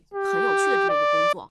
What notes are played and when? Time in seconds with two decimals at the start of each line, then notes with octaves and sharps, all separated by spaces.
0.14 G4
0.90 D5